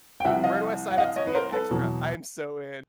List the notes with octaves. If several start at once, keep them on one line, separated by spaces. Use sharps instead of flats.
G5
C2 C3 F3 E5 F#5
D#5 F5
F#5
D#5 F5
C#5 D#5
B4
A#4 C5
A4 B4
E2 B2 F#3